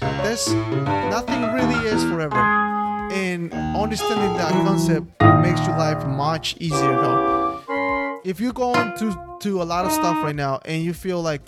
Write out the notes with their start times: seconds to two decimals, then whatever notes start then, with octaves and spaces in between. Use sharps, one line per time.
0.02 C#2
0.19 C#5
0.46 A2
0.72 C#3
0.86 G2
1.03 B3
1.28 B1
1.42 E5
1.58 D#2
1.74 F6
1.91 E2
2.31 G#3 G#4
3.52 D#2
3.98 G#4 F5 G#5
4.16 A2
4.35 F2
4.49 E3 F#3 E5
5.20 A#1 D#3 F5 D#6 A#6
6.71 C#3 B3 E4 G4 D6
7.69 C#4 A#4 B5 C6
8.74 F4
9.82 D#4 D#5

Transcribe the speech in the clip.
there's nothing really is forever. And understanding that concept makes your life much easier though if you're going to to a lot of stuff right now and you feel like